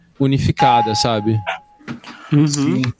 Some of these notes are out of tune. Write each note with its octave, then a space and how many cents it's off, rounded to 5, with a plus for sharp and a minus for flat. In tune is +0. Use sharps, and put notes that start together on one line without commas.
G#5 +10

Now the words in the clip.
unificada, sabe? Uhum.